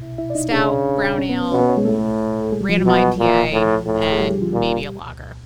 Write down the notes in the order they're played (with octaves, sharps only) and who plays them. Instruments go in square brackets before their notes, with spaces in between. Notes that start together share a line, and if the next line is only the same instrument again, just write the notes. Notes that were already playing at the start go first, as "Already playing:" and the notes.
Already playing: [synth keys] E4 E5
E4 E5
D5
D#4 D#5
[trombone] C#3 [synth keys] D4 D5
[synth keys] C#4 C#5
B3 B4
B3 B4
[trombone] B2 [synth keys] C#4 C#5
[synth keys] B3 B4
C#4 C#5
G#3 G#4
[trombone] A2 [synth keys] A3 A4
[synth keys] G#3 G#4
G3 G4
F3 F4
F#3 F#4
[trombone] B2 [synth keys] F3 F4
[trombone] A#2
A2
A2
[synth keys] G#4
G3 G4
G3 G4
F3 F4
[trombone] A#2 [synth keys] G3 G4